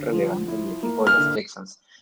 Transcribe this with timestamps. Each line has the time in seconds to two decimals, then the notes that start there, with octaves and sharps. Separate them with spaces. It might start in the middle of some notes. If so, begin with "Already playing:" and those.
Already playing: D3
0.12 F3
0.48 E4
0.83 A#3
1.07 F6
1.17 D3